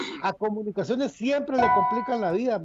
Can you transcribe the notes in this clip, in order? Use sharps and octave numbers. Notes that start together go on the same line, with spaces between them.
F#5 B5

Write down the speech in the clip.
a comunicaciones siempre le complican la vida.